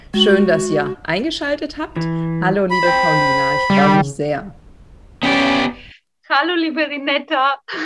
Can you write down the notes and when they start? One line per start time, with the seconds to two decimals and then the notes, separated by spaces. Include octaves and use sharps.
0.14 G#3 F#4
1.96 E3
2.71 B5
2.83 C5 G5
3.70 C#3 G3
5.23 B3 C#4 G4 D5